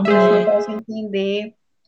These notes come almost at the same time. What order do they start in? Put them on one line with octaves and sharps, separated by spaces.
E5 G#4 C5